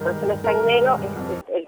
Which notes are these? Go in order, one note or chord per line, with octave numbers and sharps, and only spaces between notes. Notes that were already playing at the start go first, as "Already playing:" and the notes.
Already playing: G2 D#3 A#4
G#3
G2
G2 A#4
D#3
G#3
G2
F2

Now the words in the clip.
persona está en negro, es, el,